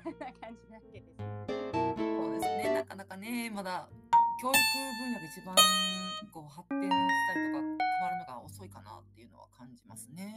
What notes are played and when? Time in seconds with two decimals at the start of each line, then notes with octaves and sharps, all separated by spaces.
1.19 G#2
1.48 A3 C4 G#4 C5 D5
1.73 F#2 B2 E4 A#4 A5
1.96 G#3 A3 E4 A4
2.42 A4 D#5 F#5
2.63 D4 F#4 G4 D5 E5
4.13 A#5
4.54 A5
5.57 D#5
6.71 C#4
6.91 A#5
7.09 A#6
7.35 D#4
7.80 F#5